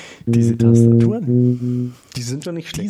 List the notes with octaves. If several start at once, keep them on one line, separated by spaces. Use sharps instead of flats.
A#2
A#2
B2
B2